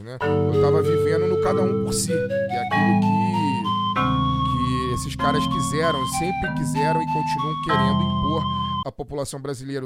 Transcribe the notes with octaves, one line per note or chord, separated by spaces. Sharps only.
G2 D3 F#3 A#3 D#4 A4
G#4
A4
A#2 G3 C4 E4
B4
C#5
F#5
A2 E3 G3 B3 G#5
A5
A#5
C6
D2 C3 D#3 G#3 C4 C#6
C#3 F3 A3 C4 C6
C#6
C6
G5
D#3 G#3 B3
A5
A5
C#6
F2 C3 E3 G3 C6